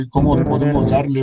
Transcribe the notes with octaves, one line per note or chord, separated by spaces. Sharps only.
B1 F2
D#2 C3 E3
G#2 D3
D3
F1 E2 A2 C3